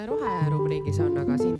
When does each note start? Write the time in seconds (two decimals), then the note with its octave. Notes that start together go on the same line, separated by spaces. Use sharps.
0.11 A4
0.27 B5
0.41 D3
0.59 G4
0.87 G2
0.99 F4
1.28 B3
1.40 A4